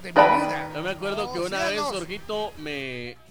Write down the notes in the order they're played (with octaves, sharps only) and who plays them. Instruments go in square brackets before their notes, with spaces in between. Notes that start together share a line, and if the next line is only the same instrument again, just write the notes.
[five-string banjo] D#3 B4 D5 G5 B5